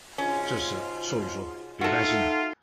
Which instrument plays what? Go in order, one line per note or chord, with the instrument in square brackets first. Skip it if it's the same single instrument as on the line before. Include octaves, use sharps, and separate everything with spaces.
[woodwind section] G#2 B2 F4 [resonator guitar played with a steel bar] C#4
[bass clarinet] D#4 [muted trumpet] F4 [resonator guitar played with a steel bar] F#4 A4 [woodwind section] E5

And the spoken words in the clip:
这时寿宇说：“别担心了，